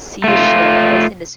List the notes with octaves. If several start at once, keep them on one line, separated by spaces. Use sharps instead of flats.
A3 F4